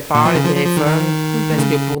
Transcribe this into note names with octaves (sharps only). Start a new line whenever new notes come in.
A#2
F3
C#3
F3
F3
F3
D#3
D#3
C#3